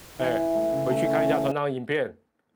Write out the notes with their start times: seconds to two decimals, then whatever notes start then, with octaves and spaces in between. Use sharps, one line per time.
0.20 E3
0.37 E3
0.55 A3
0.72 C#3
0.90 A3
1.08 E3
1.26 C#4